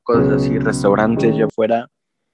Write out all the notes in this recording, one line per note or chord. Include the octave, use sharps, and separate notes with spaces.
C#2 B2 F#3 C#4 G#4
D#3 G#3 C#4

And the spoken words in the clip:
Cosas así, restaurantes ya afuera.